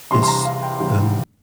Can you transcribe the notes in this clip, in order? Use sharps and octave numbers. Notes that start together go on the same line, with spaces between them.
E2 C3 G3 C6
C6
A#5
F5
G5
E2 C3 G3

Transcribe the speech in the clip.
Is een